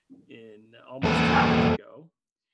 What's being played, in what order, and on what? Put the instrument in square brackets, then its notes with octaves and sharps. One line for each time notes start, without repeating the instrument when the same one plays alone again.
[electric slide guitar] E2 A#3 A4